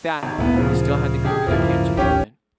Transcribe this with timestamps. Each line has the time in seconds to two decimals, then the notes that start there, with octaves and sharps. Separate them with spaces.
0.23 G#1
0.38 D2 A#2 A#3 B3 E4
0.56 C#3 F3
1.25 D3 G4 G#4
1.47 D1 G2 C#3 F3 A#3 E4
1.97 A1 D#2 C#4 G4